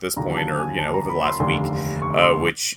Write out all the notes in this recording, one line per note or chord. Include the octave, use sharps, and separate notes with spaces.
D#2 D3 F#3 A#5
A5
G#5
A5
A#5
B5
C6
F1 D#2 D3 C6
C#6
C6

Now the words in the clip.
this point, or you know, over the last week, uh, which